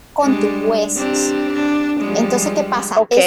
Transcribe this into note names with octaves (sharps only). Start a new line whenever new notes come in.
G3 G#3 D4
C4 D4 G4
D4
F3 G3 G#3